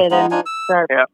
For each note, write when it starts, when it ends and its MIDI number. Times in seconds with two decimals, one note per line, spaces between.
0.11 0.26 56
0.11 0.26 59
0.11 0.26 63
0.31 0.40 62
0.31 0.40 63
0.31 0.40 65
0.31 0.40 80
0.46 0.72 88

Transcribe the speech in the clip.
it and start, Yeah.